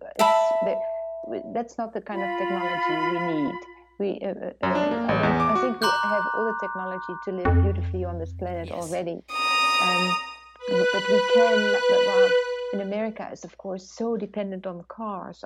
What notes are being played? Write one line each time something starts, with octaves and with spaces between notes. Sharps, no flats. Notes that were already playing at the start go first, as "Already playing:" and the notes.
E5 A5 B5
F4 B5
F#2
D4
A#3
A1
E2
D6
F#4
A#5 C6 D6 F#6 G6
F2
A#5 D#6
B4 F#6